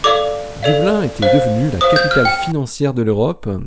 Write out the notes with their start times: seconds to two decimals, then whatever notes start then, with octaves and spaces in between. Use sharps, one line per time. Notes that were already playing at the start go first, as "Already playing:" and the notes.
0.04 A4 D5 F5 D6
0.63 A4 D5 F5
1.22 C5 F5
1.81 C5 F5 D#6
1.96 G6
2.11 F6
2.25 G5